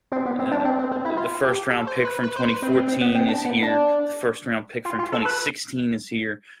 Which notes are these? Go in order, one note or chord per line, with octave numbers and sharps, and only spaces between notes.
C4
B3
C4
D4
C4
C4
C4
E4
F4
G4
A4
C5
B4
B4
C5
B4
C4
C4
C4
B3
C4
D4
B3
D4
F4
F4
A4
B4